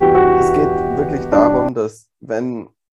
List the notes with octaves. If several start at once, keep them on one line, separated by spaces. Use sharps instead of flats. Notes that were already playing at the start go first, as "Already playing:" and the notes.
Already playing: E2 E3 F#4 G4
F#4
D4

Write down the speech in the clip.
es geht wirklich darum, dass wenn